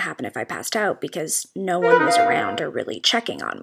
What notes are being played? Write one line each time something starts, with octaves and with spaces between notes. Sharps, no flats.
A#4
B4
D#4
F5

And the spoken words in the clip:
happen if I passed out because no one was was around or really checking on